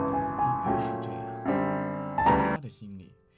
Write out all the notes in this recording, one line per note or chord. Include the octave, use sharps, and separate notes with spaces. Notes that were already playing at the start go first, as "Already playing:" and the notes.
Already playing: G#1 F#2 C#3 E3 A5
G#5
G#5
A#2 F#3 A3 C#4 G5
F#2 D3 G3 C4
A5
D2 C#3 E3 G3 A#5